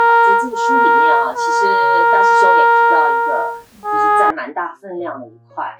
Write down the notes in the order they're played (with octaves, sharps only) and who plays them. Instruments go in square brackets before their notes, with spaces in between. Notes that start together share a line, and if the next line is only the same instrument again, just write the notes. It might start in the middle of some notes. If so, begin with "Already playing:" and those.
Already playing: [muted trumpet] A#4
A#4
A#4
G#4